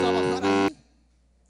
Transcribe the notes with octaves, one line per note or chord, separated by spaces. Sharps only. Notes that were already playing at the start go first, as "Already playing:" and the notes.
Already playing: F#2
G2